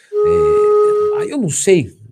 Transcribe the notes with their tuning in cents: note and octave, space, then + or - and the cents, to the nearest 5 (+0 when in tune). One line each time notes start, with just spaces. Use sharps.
G#4 +15